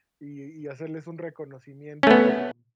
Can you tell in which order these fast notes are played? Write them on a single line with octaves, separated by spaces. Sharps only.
C#4 A3 B3